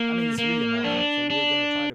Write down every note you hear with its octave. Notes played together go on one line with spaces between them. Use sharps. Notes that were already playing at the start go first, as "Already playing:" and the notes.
Already playing: A#3
A#3
D4
D4